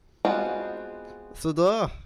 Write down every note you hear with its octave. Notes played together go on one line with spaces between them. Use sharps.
G#3 B3 C4 F4 F#4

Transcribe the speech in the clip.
Så da